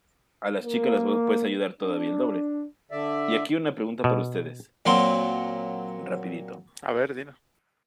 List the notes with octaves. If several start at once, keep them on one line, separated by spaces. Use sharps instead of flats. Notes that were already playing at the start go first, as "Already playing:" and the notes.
A#3
D4
D3 D5 E5
B2
A#2 F#3 C4 C6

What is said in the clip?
a las chicas las puedes ayudar todavía el doble. Y aquí una pregunta para ustedes. Rapidito. A ver, Dino.